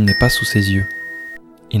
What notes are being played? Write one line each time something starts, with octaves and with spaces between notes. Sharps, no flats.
A#6